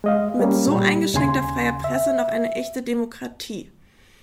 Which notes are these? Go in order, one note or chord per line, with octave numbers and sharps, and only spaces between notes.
G#3 D#5 F5
G3 A#3 C#4
A#2 G3
D#2 C#3 G#5 C6
E5